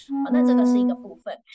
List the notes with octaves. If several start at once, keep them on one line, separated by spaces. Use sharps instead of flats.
C#4
B3